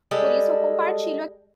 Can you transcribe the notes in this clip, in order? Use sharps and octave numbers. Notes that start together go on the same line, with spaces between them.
G3 G#3 A4